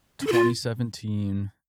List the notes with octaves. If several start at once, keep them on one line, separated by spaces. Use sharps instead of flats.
C#4
A4
F4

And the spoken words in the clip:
2017,